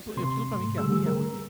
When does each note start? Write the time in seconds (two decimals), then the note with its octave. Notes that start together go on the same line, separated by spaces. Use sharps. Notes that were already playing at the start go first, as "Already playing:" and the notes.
0.17 C3 C6
0.53 G#2 A3
0.78 D3 F#3 G3 A3 G#4 E6
1.06 A#4